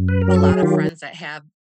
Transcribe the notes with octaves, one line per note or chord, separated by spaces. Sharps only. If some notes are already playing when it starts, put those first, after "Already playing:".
Already playing: F#2
B4
A#4
F#3
A4
G#4
D#3 F4 G4